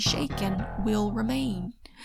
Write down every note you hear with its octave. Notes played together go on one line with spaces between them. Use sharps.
E1 A1
D#1 B2
E1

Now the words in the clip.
shaken will remain.